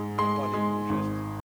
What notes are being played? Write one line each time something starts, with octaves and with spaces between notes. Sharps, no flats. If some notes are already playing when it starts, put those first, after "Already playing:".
Already playing: G#2 G#3
G#3 C6
G#3
G#1